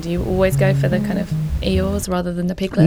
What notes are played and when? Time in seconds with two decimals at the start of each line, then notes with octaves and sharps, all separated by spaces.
0.17 B1
0.28 F#1
0.52 C#3
0.92 G#3
1.31 D#3
1.55 D#1
1.74 E2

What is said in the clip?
Do you always go for the kind of Eeyores rather than the piglets?